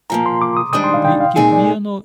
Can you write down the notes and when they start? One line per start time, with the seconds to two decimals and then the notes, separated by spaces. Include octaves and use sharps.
0.10 A#2 F3 A#3 A#5
0.26 C6
0.41 D6
0.57 D#6
0.73 G#2 D#3 G3 D4 D#6
0.84 C6
0.94 F5
1.05 G5
1.20 F5
1.36 A#2 G#3 C4 D#4 G#4
1.52 D5